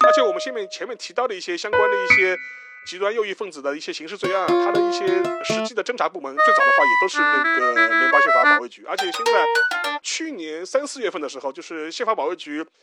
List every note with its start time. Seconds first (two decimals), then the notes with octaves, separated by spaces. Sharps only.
0.01 D#5 D#6
1.73 B4
2.10 B6 C#7 D7
4.24 C#5
4.48 F4
4.75 F4
5.07 F4
5.24 E5
5.50 A3
6.38 D#5
6.60 C#5
6.80 B5
7.16 D4
7.44 E4
7.60 D#5
7.76 E4
7.90 E4
8.12 C#5
8.27 E5
8.44 D4
8.99 G5
9.14 D#6
9.26 A#4
9.55 F#6
9.71 F4
9.84 D4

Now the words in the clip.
而且我们下面前面提到的一些相关的一些极端右翼分子的一些刑事罪案，它的一些实际的侦查部门，最早的话也都是那个联邦宪法保卫局，而且现在。去年三四月份的时候，就是宪法保卫局，